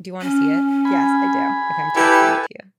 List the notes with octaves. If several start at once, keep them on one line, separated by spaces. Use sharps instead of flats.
C#4
G#5 B5
E4 G4 A4 B4